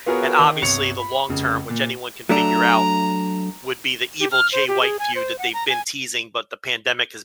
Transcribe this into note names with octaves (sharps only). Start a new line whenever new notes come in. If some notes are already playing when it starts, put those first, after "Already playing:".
B3 F4 F#4 G#4 A#4 C#5
D#3
G1 C2 C#5 C#7 F7
B5
F1 C#3
A#2
F#3 A3 D4 A#5
G4
F6
C5
G4
G#4
G#5
C5
F#5
A#5
G#5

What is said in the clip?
And obviously, the long term, which anyone can figure out, would be the evil Jay White feud that they've been teasing, but the pandemic has